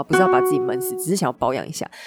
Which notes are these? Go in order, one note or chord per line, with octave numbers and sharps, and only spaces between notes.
F#4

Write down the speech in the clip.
不是要把自己闷死，只是想要保养一下。